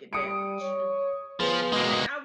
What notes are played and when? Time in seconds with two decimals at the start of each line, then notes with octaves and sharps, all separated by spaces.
0.13 G3 D#6 C#7 D7
0.61 C#5
1.40 F3 B3 G#4
1.73 B2 G#3 A#3